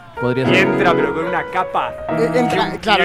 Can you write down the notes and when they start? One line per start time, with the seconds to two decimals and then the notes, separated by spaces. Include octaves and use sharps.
0.17 A#4
0.44 C#3 F#3 B3 E4 G#4
0.66 A#4
0.72 G#4
0.88 B4
0.99 A#4
1.22 C#5
1.27 B4
1.54 C#5
1.81 D#5
1.98 D#5
2.09 E3 A#3 D#4 E5
2.36 F#5